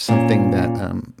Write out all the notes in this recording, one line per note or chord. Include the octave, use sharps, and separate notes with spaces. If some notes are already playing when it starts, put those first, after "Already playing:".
A#2 C#4